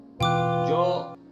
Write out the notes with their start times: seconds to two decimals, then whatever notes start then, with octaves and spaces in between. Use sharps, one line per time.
0.20 B2 E3 F4 B4 G5 D6 F#6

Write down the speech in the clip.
yo